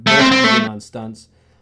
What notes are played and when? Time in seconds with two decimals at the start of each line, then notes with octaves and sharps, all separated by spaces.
0.07 A3
0.19 C4
0.32 C4
0.44 A3